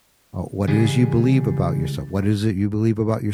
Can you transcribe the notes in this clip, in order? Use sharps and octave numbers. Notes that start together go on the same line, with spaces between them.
C#3 E3 G3 G#3 G#4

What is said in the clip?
uh, what it is you believe about yourself, what is it you believe about your